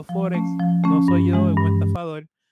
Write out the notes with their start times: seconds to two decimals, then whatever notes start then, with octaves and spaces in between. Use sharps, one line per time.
0.09 F3
0.34 A3 C#4
0.60 F3
0.84 A3 C#4
1.08 G2
1.33 E3 G#3
1.57 G2